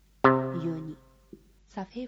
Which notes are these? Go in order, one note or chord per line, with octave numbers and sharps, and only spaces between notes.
C3